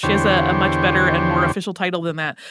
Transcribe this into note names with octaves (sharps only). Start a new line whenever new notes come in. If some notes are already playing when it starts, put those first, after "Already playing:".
E2 D3 G4 C5 C#5